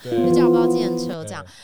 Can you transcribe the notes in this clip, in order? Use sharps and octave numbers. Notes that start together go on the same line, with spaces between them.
F4
B3
F3
E3
B3